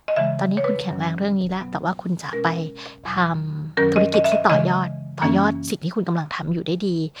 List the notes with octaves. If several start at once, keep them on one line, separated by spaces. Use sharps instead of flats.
D#5
C#3 E3 G#3 E5
C#5
B4
F#2 D#3 F#3 C#4
B2 F#3 B3
B2 G#3 C#4 A#4
E2 B2 F#3
F#2 D#3 F#3 C#4 A#4
D#5
D#5
E5
D#5
C#3 E3 G#3 D#5
F#2 E3 A#3 C#4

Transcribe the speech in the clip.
อนนี้คุณแข็งแรงเรื่องนี้แล้วแต่ว่าคุณจะไปทำธุรกิจที่ต่อยอดต่อยอดสิ่งที่คุณกำลังทำอยู่ได้ดี